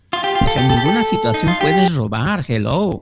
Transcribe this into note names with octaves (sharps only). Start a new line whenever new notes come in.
F4
G4
F4
A4
G4
A4
G4
A4
D#4
F4
G4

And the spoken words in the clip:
O sea, en ninguna situación puedes robar, hello.